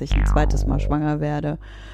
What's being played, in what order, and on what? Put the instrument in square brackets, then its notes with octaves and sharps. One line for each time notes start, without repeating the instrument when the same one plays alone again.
[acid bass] G1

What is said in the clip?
ich ein zweites Mal schwanger werde.